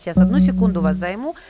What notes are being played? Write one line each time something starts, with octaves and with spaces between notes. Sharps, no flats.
B1 F#3